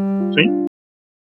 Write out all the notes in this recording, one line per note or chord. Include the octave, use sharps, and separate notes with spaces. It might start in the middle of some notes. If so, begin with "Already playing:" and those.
Already playing: G3
F4
F4
D4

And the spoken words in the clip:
¿Sí?